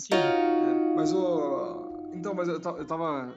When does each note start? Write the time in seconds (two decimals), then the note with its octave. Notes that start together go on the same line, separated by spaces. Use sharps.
0.11 D#4 F4 F#4 C#5 F5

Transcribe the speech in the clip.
sentido. É. Mas o. Então, mas eu, eu tava.